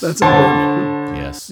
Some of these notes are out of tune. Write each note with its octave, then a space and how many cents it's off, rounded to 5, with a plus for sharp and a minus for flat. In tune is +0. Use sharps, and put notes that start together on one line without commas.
D3 -10 C#5 -45 A5 +0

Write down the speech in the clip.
that's important. Yes.